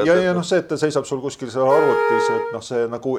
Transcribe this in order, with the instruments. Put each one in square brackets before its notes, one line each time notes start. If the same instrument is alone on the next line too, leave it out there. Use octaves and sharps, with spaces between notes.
[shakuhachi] G#4 [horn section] A#4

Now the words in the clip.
ja, ja noh, see, et ta seisab sul kuskil seal arvutis, et noh, see nagu